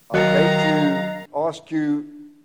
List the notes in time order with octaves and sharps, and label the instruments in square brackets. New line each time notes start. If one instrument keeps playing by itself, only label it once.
[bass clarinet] D#3 [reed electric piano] F#3 [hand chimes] D#5 F#6 C#7 [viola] F5 A#5